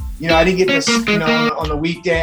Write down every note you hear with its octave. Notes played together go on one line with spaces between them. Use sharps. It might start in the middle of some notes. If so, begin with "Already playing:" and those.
E4
C#4
A#3
G#3
A#3